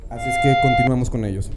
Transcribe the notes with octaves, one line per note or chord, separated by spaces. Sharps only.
F5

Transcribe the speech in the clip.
Así es que continuamos con ellos.